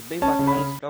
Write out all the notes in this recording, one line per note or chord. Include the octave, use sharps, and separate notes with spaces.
C#4 A5
C#3
B5
C#3